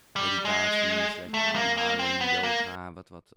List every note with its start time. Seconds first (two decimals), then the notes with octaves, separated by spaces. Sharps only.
0.16 G3
0.45 G#3
1.34 A3
1.56 A#3
1.77 A#3
1.99 C4
2.21 B3
2.43 A#3